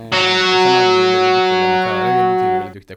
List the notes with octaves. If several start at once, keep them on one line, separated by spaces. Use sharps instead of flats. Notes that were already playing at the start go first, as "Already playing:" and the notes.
F#3 F#4